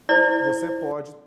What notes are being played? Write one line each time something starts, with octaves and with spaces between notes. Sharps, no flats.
E4 C5 D5